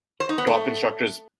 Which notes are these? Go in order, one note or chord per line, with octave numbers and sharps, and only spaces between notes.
C5
D#4
B3
A3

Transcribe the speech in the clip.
ٹاپ انسٹرکٹرز